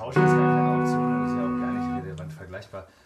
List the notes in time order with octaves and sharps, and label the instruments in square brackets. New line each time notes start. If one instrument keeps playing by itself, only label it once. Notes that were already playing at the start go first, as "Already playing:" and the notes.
[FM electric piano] D#3 [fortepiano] F#3 [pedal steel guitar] B3 F#4